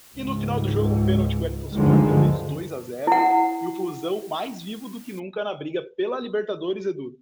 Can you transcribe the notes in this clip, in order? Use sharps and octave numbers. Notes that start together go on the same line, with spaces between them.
C#2 G#2
D2 G2 D3 D#3 F3 G#3
E4 F#5